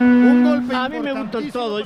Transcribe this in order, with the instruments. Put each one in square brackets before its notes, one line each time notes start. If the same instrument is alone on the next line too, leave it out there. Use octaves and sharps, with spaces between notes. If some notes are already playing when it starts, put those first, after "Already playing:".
Already playing: [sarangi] B3